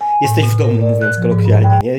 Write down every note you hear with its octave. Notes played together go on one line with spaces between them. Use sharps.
G#5
A2
B2
A#4
D5
F#6
F3
G#2
G2
G5